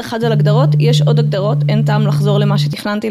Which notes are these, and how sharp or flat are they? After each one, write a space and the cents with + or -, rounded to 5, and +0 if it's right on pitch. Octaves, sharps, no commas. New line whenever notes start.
D3 +20
D3 -10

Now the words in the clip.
אחד על הגדרות, יש עוד הגדרות, אין טעם לחזור למה שתכננתי